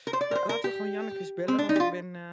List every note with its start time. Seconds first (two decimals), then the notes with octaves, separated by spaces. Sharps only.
0.07 A#4
0.13 C5
0.21 D5
0.31 A#4
0.35 C5
0.49 A#4
0.64 G4
1.48 C4
1.58 D4
1.69 D#4
1.76 G4
1.80 F4